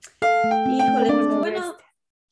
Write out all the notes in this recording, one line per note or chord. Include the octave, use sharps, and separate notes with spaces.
A4 F5
A3
G5
C4
G5
A3
D4 D5